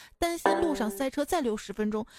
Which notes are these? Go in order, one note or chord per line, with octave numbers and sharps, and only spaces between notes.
G3